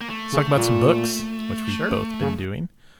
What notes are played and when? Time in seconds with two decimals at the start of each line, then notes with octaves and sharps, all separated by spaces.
0.01 A#3
0.09 A3
0.32 C#3
0.56 A#2
2.21 C#3